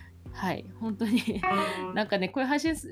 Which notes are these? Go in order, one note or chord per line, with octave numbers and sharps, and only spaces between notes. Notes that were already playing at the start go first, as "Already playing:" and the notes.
F#4
G3
D#4
F#3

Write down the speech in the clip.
はい、本当になんかね、こういう配信、